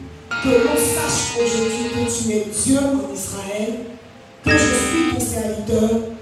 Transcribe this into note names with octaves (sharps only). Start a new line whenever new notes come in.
A#2 D#4 F6
A#4
B3
G#3 G#4
G3 B3 C4 A4 G#6 A#6 E7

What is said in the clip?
que l'on sache aujourd'hui que tu es Dieu en Israël, que je suis ton serviteur